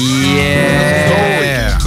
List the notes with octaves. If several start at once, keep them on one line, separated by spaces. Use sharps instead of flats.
F#2 F#3
D3 F3 F#3 B3
F#2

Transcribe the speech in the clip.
Yeah!